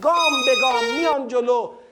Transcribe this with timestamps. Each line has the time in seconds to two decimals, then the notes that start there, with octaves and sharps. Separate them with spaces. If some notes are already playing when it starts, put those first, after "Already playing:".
0.16 D#6
0.73 A#4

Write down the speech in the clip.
گام به گام میان جلو.